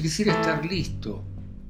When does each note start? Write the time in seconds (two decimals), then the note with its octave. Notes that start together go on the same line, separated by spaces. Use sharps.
0.28 E3 A3 E4 A4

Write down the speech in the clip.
quisiera estar listo